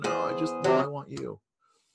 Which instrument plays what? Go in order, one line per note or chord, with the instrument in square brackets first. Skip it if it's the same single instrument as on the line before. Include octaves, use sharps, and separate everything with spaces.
[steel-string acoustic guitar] E2 G#4 C5
[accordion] C3 [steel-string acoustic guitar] F#3